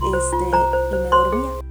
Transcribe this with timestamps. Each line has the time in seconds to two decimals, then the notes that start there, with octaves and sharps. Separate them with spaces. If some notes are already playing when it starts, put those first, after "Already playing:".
Already playing: F4 C6
0.13 C5
0.33 F4
0.53 C5 A#5
0.73 C5
0.93 C5
1.12 C5 C6
1.32 G#4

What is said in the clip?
este, y me dormía,